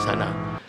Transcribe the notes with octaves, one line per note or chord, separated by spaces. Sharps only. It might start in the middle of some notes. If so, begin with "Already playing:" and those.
Already playing: A#1 G#2 C#6 D6
E3